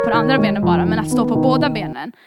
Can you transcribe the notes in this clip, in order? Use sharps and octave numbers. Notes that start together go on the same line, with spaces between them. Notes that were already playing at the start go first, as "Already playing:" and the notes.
Already playing: A#4 C#5
D#3
G#3
F2
D#3
B3
D#3
D#3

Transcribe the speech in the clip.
på det andra benet bara, men att stå på båda benen.